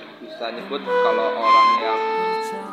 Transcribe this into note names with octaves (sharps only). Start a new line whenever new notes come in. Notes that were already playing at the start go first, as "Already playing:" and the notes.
B4
C6
A4